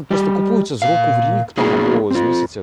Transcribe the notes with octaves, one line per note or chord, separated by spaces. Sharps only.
G3 G4 D#5
A#2 F5
A#3 B3 D#4 F#4 G#4
C4 F4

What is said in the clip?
просто купуються з року в рік там, або з місяця